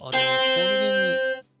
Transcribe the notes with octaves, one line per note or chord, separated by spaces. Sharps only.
C5 G5